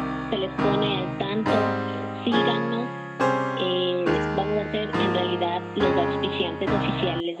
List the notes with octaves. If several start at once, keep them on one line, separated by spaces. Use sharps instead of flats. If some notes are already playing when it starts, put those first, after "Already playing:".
Already playing: C2 C3 D#3
C#2 C3 D#3
G#2 G3 C4 D#4
C#3 F3 G#3 C#4 G#4
C3 G3 C#4 G#4 C5
D#2 D#3 G#3
G#2 F3 A#3
F2 C#3 G#3 C#4
C2 C3 D#3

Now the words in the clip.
se les pone al tanto, síganos, eh, vamos a ser en realidad los auspiciantes oficiales